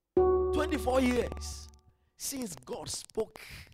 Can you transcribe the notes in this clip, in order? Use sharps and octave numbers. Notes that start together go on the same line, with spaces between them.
D2 F#4